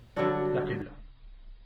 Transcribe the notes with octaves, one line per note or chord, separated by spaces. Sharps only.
G2 D3 F#3 D4 F#4